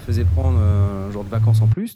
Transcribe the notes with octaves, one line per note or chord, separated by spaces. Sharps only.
F#2
F2
E2
F2
F#2
G2
A2